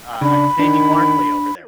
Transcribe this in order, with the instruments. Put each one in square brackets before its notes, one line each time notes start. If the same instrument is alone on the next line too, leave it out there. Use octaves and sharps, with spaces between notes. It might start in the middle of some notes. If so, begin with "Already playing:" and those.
[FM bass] C#3 [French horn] D4 [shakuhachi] B5
[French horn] D#3 [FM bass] D4